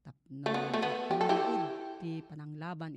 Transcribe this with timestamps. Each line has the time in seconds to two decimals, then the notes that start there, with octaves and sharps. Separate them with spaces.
0.46 A3
0.54 B3
0.74 A3
0.82 B3
1.11 G4
1.21 A4
1.29 E4 G4